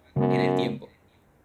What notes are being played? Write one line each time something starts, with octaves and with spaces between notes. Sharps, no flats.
F#2 C#3 G#3 B3